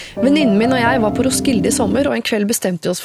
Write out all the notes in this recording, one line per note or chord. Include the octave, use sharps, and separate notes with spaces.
G3 D5
E3 E5
C3 F5
D2 E5
F2
G3
D3
F2